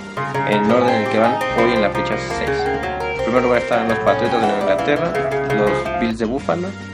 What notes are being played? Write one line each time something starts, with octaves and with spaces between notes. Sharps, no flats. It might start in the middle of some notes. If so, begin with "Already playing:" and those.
C#3 C6
C#3 A#5
C#3 A#5
F3
G#5
C4 G5
G4
D#4 G#5
C4
F3 B5
F3
F3 A#5
A#3
A#3 A5
C#3
F#5
A#3 G5
F#3
A#4
C4
A#4
C4
F#3
A2
C#4
F#3
G5
E3 F#5
G3
E5
E3 F5
E3
C#3 F5
E5
C#3 F5
C#3 F5
F3
F3 E5
F5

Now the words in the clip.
En orden en el que van hoy en la fecha 6. En primer lugar están los Patriotas de Nueva Inglaterra, los Bills de Buffalo,